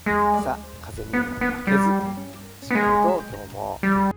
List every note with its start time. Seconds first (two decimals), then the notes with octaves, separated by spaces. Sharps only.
0.06 G#3
1.13 B3
1.41 B3
1.67 G3
2.71 B3
2.75 G#3
3.83 G3